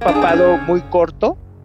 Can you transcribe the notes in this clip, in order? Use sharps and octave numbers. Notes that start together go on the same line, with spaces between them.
A#3
D4
G#4
C4
C#4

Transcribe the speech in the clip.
papado muy corto,